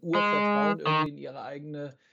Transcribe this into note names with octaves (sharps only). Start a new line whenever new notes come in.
G#3
D#3